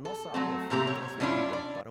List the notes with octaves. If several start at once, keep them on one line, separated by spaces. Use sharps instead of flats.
A4
F#3 A3 C4
A2 C3 A#3 C4 G4 A#5
C#5
B2 A3 C#4 D4 E4 F4
D5